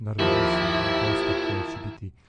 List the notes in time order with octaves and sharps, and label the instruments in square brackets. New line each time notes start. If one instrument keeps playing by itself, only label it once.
[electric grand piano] D#2 D#3 F3 [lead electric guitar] E4 [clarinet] G4